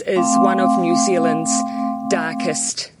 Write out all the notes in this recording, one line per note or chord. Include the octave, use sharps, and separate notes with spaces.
A3 C4 F5 G5 C6 D6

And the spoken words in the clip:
is one of New Zealand's darkest